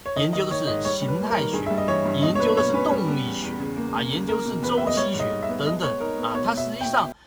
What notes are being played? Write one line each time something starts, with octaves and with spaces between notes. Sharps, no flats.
C#5
D#3 D#5
D#3 D#5
D#3 C#5
G#2 D#5
G3 C#5
G3
B4
A#3
A#4
D#3
G2 G#4
G3 E5
D#5
E3 C#5
G2
B2 D#5
C#5
A#3 B4
B2 C#5
C#4 B4
G3
B3
E2
E2
C#3
A#3
A#3
C#3
A#3 A#4
B2
E2 B4
A#3 E5
D#5
G3 C#5
G#2
D#5
G#2
E5
B3
G#3 D#5
B3 C#5
D#4 A#4
B3
B2 C#5
B2
E5
B2
G5
B2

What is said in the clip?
研究的是形态学，研究的是动力学啊，研究是周期学等等啊。它实际上